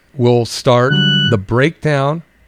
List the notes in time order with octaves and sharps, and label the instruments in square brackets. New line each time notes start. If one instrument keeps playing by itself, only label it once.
[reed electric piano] D3 F#3 G3 [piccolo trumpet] F#6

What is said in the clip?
will start the breakdown,